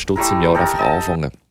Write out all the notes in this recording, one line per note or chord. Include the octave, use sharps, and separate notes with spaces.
G3 A3 E4 A#4
G4 A4 A#4 D#5
D#5 A5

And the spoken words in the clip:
Stutz im Jahr einfach anfangen.